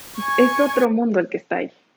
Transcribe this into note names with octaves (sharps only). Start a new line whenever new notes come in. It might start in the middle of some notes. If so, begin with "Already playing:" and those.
G#5 C#6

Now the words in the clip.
es otro mundo el que está ahí.